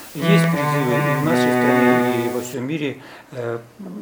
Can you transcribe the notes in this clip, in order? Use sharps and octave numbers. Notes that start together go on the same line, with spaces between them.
E3
D3
D3
B2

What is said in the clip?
Есть призывы и в нашей стране, и во всем мире э,